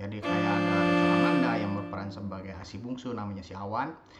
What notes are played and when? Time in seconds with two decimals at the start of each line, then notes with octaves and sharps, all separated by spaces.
0.22 F3 D4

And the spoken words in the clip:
Jadi kayak ada Rachel Amanda yang berperan sebagai si bungsu namanya si Awan.